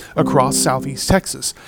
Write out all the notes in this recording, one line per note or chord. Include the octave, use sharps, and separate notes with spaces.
C2 C3 E3 G3 C4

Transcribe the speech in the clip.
across southeast Texas.